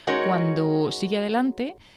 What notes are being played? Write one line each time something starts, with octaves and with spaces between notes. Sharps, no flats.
G#3 C#4 D#4 F#4 A#4 C#5